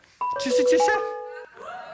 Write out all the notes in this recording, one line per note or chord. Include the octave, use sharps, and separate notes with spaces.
B5
C#5
B4
B4
G#5
A4